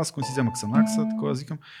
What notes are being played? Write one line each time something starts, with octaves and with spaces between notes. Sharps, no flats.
A5
A3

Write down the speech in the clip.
аз ако не си взема ксанакса, такова аз викам,